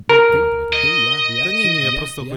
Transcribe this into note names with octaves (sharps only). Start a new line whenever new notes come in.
A#4
D#5